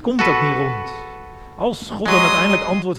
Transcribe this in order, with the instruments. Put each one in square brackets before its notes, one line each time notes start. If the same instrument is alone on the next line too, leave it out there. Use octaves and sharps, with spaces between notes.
[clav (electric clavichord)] F#4 A4 B4
[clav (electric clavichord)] F#3 G#3 [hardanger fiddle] C6 D#6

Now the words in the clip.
komt ook niet rond. Als God dan uiteindelijk antwoord